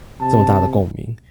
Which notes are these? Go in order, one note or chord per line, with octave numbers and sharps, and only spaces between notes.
C3 A5